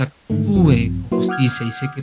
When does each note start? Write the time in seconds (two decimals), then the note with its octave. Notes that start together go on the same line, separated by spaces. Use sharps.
0.30 G#2 D3 D#3 A3
0.55 A#1 G2 F3 C4
1.12 F#3 A#3 E4 F#4 B4 C6
1.29 F#5 D6 D#6 F6 G6 G#6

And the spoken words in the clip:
actúe con justicia y sé que